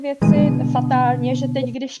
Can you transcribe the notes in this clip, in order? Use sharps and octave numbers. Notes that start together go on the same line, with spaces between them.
B2 D3 E3 G#3 D#7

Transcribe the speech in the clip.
věci fatálně, že teď, když